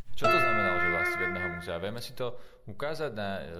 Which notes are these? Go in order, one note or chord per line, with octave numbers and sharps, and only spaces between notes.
F4 E5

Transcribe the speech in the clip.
Čo to znamenalo, že vlastivedného múzea? Vieme si to ukázať na e,